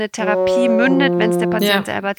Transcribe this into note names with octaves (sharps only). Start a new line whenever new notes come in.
F#3
F3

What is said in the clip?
eine Therapie mündet, wenn es der Patient ja, selber zahlt.